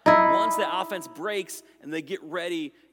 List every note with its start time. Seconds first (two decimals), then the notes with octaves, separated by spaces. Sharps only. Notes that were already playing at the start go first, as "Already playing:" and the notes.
0.06 D#4 E4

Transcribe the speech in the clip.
once the offense breaks and they get ready